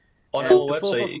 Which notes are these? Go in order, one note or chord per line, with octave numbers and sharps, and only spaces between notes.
F#4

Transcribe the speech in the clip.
On Um, our the 4th website.